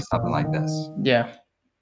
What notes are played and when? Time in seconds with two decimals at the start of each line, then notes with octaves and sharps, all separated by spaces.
0.13 A#2
0.23 F3
0.34 D3
0.44 D#3